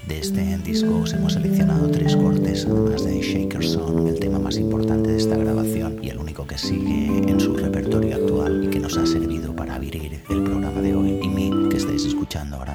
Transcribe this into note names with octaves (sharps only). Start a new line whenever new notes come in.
G3 G4
A3
E3
E3 G3
G3
E3
D3
D3 G3
G2
A2
G2 C4
G2
E2
E2
G2
A2
G2 C4
A3
G2 C4
E4
G2 G4
A2 G4
G2 A4
G2 G4
E2 E4
G2 D4
G2 C4
G2 C4
E4
D4